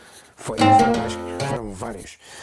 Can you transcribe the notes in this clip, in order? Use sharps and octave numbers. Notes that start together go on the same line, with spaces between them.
D#2 G#2 C4
A#3
F2
C#3